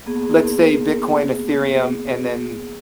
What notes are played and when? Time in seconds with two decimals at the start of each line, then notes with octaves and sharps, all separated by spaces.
0.06 A#3 B3 G#4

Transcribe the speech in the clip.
let's say Bitcoin, Ethereum, and then